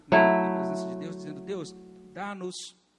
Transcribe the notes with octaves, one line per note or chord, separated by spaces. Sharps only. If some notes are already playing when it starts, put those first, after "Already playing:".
F#3 A3 E4